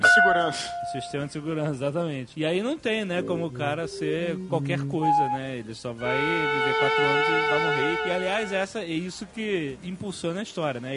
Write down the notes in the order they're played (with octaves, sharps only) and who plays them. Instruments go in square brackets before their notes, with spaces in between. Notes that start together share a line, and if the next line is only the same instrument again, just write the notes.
[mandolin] F5 F#6
[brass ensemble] A1
B2
G4
F#3
C#3
G#5
[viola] A4 F#5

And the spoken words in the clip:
de segurança. Sistema de segurança, exatamente. E aí não tem, né, como o cara ser qualquer coisa, né? Ele só vai viver quatro anos e vai morrer. E aliás, essa é isso que impulsiona a história, né?